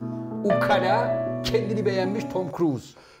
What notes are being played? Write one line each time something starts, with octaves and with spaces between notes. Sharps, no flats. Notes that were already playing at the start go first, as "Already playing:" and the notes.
Already playing: B2 A3 E4
E4
A3
B2 D5
B2 C#5
B2 E5
E4 E5
B2
B2
B2
B2
C#4
C#4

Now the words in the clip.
ukala kendini beğenmiş Tom Cruise.